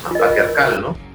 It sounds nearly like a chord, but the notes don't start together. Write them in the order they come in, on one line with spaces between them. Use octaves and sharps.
F4 D#5 A#4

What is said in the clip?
patriarcal, ¿no?